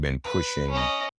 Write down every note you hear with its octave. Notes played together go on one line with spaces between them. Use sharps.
B4
C#4 D#5